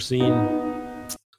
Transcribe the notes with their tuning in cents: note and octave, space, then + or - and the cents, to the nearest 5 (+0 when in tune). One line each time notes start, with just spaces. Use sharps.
B3 +0 D#4 +0